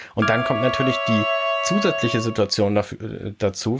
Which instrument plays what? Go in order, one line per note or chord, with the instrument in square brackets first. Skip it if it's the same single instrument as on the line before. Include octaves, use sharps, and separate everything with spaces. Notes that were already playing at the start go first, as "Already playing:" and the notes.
[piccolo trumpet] C#5 [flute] E5 [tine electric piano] D6 F6 G#6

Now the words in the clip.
Und dann kommt natürlich die zusätzliche Situation dafür, äh, dazu.